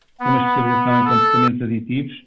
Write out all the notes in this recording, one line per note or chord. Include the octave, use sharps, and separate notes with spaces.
B3
A4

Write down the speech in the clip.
com uma especialização em comportamentos aditivos.